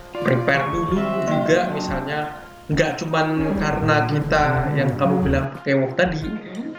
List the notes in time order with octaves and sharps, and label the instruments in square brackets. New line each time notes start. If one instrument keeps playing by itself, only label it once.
[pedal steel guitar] F4 [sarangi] D5
[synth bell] D#3 [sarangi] A3 [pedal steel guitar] C#6
[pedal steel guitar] F#3 C4 [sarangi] E5
[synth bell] A#3 G5
[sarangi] D4
[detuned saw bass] C#4
G3
F#1
A#2
D3
E1
C3
D3
B2
G2
F#3
D#2